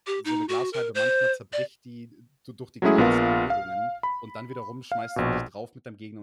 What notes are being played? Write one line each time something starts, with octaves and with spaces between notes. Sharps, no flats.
G4
D#4
F#4
A#4
C5
D5
F#3 G#3 A3 C#4 E4 G#4
A#1 B3 F4 A#4 F5
F5
B5
F5
A#1 B2